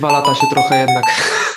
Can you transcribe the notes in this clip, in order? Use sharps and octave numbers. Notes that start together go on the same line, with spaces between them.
A5
B5
A5
F#5
G5
F#5
A5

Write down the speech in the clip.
dwa lata się trochę jednak